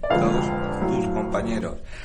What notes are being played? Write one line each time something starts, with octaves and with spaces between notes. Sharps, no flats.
D5
F1 F2 D3 F3 G#3 F5
A2 F#3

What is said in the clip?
todos tus compañeros.